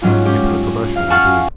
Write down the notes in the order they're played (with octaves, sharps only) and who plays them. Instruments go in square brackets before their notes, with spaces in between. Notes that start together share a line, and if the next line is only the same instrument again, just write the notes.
[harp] G#2 F#3 C#4 F4
C#4 G4
F5
F5 F#5 G#5 A5 C#6 F6